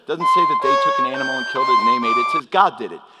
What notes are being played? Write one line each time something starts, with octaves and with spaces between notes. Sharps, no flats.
C6
C#5
G6
C6
D6